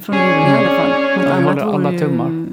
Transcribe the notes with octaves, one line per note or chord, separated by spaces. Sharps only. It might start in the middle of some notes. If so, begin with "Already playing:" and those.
C#4 G#4 C#5 D5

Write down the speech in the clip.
Från juli i Mm. alla fall. Något Ja, vi annat håller alla vore ju tummar.